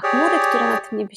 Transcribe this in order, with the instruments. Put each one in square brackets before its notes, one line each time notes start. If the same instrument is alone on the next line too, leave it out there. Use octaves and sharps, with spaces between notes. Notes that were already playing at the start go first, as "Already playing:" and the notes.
[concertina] G4 G#4 C#5 D5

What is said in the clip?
chmury, które na tym niebie